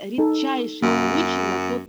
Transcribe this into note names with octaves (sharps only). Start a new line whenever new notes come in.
D#4 A4
F#2 A#3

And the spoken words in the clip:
редчайший А. случай на тот